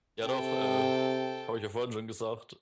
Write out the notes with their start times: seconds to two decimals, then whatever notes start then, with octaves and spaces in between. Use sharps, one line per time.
0.24 C3 A4 G5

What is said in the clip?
Ja, doch, äh, habe ich ja vorhin schon gesagt.